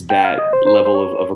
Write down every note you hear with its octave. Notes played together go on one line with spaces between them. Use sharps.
G5
F5
D#5
C5
C5
C5
C#5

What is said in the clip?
that level of, of a